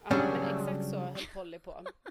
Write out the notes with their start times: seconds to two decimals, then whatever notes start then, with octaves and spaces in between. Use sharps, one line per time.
0.11 C#3 F#3 G3 C#4 D4